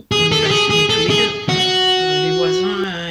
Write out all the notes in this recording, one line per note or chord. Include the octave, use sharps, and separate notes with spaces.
G#4
A4
G4
G#4
G#4
A4
G#4
F#4